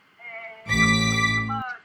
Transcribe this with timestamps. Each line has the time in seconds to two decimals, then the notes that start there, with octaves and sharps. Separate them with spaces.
0.66 A1 D6 B6